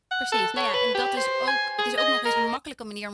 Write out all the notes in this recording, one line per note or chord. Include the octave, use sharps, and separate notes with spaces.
F#5
A4
C#5
B4
G4
C5
G#5
G#4
D#5
A#4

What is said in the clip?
Precies. Nou ja, en dat is ook, het is ook nog eens een makkelijke manier om